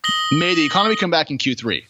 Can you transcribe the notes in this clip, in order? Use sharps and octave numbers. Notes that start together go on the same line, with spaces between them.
D#6 A#6 F#7 G7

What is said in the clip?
may the economy come back in Q3.